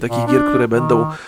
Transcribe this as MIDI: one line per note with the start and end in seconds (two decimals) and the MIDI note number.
0.08 0.26 46
0.27 0.58 62
0.72 1.10 51